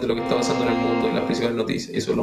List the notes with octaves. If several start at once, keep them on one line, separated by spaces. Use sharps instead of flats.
A#3 C4